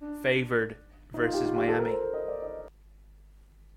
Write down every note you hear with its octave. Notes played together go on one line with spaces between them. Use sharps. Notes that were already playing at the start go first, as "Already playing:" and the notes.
Already playing: D4
D#4
F4
G4
F4
G4
A4
A#4
C5
D#5
D5
D#5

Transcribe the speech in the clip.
favored versus Miami.